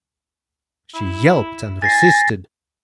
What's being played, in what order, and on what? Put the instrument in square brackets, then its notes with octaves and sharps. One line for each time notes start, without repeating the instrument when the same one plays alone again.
[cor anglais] E4
[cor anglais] G#5 [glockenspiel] A6 A#6 C7